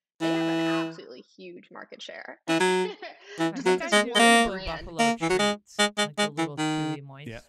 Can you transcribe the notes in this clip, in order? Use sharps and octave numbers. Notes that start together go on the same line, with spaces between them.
E3
E3
F#3
E3
F#3
G#3
G#3
A#3
A#3
E3
F#3
G#3
G#3
G#3
G#3
E3
D#3